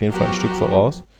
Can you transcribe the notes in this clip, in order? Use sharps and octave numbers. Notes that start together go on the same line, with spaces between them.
F3 F#3 B3 F#4 G4 A#4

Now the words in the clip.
jeden Fall ein Stück voraus.